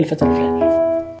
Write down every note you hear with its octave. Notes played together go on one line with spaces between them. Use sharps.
E2
E4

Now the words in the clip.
للفترة الفلانية.